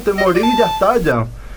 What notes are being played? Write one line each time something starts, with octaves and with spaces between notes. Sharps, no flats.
D#5
C5
D5
A5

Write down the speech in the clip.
te morís y ya está ya.